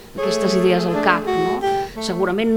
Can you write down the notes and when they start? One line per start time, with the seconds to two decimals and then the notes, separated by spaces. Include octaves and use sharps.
0.18 A3 G#4 C#5
0.94 D4
1.27 F#4
1.62 G4
1.96 A3